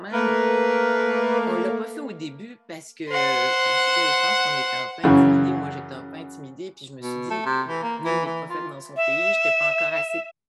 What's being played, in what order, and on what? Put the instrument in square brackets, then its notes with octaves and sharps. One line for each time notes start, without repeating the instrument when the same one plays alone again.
[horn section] A3 A#3 [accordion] A#4 B4
[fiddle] C5 F#5
[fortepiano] F#2 C#3 E3 F#3
[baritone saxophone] B2
A3
C3
E3
A#3
E3
E3
F4
[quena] E5